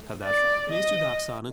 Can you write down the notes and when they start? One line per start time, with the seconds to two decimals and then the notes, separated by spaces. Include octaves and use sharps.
0.25 D5
0.71 D#5